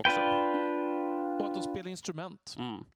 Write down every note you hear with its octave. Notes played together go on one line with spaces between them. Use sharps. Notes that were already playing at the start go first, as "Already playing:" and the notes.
D4 F4 B4 G5